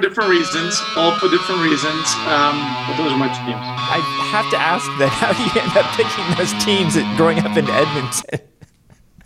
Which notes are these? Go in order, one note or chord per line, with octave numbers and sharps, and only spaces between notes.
F#3
G#3
A3
G#3
A3
F#3
E3
D#3
C#3
A2
B2
C#3
A2
B2
A2
G#2
A2
G#2
G#2
A2
B2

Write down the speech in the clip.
different reasons, all for different reasons. Um, but those are my teams. I have to ask then, how do you end up picking those teams growing up in Edmonton?